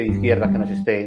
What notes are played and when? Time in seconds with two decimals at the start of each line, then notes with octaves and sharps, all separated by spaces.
0.09 G2
0.45 G3